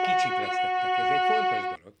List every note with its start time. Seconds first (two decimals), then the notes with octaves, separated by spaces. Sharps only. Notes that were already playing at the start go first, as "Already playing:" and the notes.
Already playing: F#4
0.42 F#4